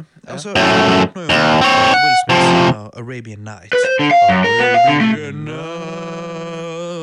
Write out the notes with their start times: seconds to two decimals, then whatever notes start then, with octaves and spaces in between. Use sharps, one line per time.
0.56 F#2 A3
1.30 D#2
1.61 C4 C#5
1.94 F#5
2.29 C3 F3
3.73 B4
3.85 C5
3.99 D3
4.11 F5
4.29 F#2
4.44 A#4
4.59 B3
4.74 F5
4.87 D3
5.00 A3